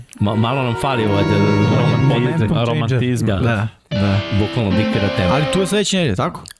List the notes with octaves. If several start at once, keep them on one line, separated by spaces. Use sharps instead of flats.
F#4 A#4 B5
G2 D#3 E4 F#4 B4 C#5
E4 D5
A3 C4
E4 D5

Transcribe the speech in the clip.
Ma, malo nam fali ovaj, da, da, da, changer. romantizma. Da, da. bukvalno diktira tempo. Ali tu je sledeće nedelje, tako?